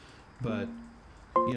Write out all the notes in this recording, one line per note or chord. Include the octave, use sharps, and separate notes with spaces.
A#3 G4
A#3 F4 C5 C6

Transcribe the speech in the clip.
But, you